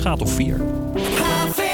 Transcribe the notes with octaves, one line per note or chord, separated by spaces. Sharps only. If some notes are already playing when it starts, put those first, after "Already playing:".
Already playing: E3 G3
C3
D4
G3
E3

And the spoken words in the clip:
gaat op 4.